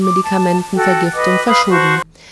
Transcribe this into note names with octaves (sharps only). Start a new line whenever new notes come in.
D6
A5
F#4 A4 G5
B4 D#5 D6
B4 F5 B5 D#6
F#4 C5 A5 C#6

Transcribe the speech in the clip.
Medikamentenvergiftung verschoben.